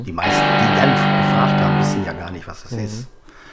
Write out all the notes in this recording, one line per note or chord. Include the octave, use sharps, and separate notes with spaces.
G2 D3 G3 F#4 G#5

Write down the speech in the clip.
Mhm. Die meisten, die dann gefragt haben, wissen ja gar nicht, was das ist.